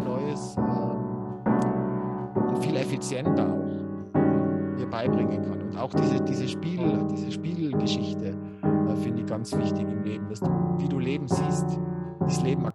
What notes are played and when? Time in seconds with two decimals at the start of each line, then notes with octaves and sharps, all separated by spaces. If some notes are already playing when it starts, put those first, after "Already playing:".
Already playing: C2 B2 F#3 A3 D4
0.57 C2 B2 F#3 A3 D4
1.46 C2 B2 F#3 A3 D4
2.35 C2 B2 F#3 A3 D4
3.25 G2 D#3 G#3 C#4 F#4
4.14 G2 D#3 G#3 C#4 F#4
5.05 G2 D#3 G#3 C#4 F#4
5.94 G2 D#3 G#3 C#4 F#4
6.83 G2 D#3 G#3
7.73 G2 D#3 G#3
8.63 G2 D#3 G#3
9.52 G2 D#3 G#3
10.42 F2 D3 F#3
11.31 F2 D3 F#3
12.21 F2 D3 F#3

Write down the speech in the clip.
Neues ähm, und viel effizienter auch mhm. mir beibringen kann. Und auch diese, diese, Spiel, oh. diese Spielgeschichte äh, finde ich ganz wichtig im Leben, dass du, wie du Leben siehst, ist Leben ein